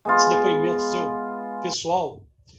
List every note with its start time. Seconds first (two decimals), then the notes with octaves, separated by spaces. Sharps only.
0.05 G#3 B3 F4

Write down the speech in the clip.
depoimento seu pessoal,